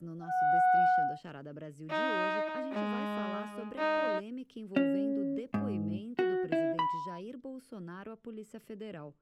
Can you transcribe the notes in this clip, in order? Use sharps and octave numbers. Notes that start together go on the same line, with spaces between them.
F#5
D#4
G#3
D#4
C#4
G#2
F#4
E4
B5